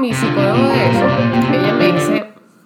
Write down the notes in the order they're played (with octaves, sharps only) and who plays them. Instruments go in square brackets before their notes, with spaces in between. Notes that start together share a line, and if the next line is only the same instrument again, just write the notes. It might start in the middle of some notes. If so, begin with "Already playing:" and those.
[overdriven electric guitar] C3
[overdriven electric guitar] D3 [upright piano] F4
[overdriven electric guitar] C3
[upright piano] G4
[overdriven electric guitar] A#2
[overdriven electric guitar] C3 [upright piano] A#4
[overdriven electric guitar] A#2 [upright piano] C5
[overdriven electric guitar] G2 [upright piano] F5
[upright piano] D5
[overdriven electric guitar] C3
[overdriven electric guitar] A#2 [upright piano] C5
[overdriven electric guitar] A#2 [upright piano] G4
[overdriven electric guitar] C3
[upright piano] D4
[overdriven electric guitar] D3 [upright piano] F4
[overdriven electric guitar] F3 [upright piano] D5
[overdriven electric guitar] D3 [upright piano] D5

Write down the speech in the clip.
mi psicólogo de eso, ella me dice,